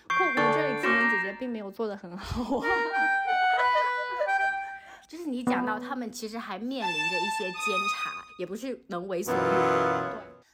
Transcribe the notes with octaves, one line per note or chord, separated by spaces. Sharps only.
C#6 G6 C7 D7
D3 D4 A4 D5 C#6 A6
A3 C#4 F#4 D6 A#6 E7
A#5
A#4
G5
F#5
B4
G5
G5
B3
A5
D#6
F#2 B2 E3 F#3 B3 F4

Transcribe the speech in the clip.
括弧这里晴雯姐姐并没有做得很好啊，就是你讲到他们其实还面临着一些监察，也不是能为所欲为的。对。